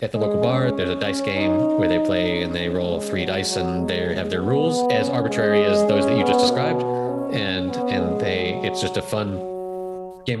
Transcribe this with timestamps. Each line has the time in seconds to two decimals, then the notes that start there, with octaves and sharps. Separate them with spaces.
0.15 G#3
0.45 C#4
1.06 C#4
1.36 D#4
2.27 C#4
2.57 C#4
2.86 G#3
3.17 F#3
3.47 F#3
3.77 G#3
4.08 G#3
4.37 B3
4.68 B3
4.97 C#4
5.29 G#3
5.88 C#4
6.19 B3
6.49 B2
7.09 C#4
7.70 B3
7.99 G#3
8.30 F#3
9.21 F#3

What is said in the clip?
at the local bar, there's a dice game where they play and they roll three dice and they have their rules as arbitrary as those that you just described. And and they it's just a fun game